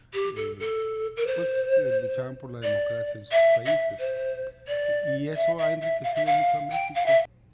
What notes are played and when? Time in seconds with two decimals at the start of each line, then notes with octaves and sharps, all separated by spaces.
0.13 G4
0.36 A4
0.59 A4
1.16 A#4
1.26 C5
2.62 D5
3.31 E5
3.65 E5
3.99 C5
4.67 D5
5.35 E5
5.58 E5
5.80 E5
6.03 F5
6.14 E5
6.25 F5
6.71 G5
6.94 F5
7.05 E5